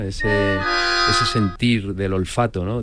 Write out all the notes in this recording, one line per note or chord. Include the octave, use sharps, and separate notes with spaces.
D4 A#6
F4 G4 B4 G#5 D#6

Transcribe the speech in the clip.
Ese, ese sentir del olfato, ¿no?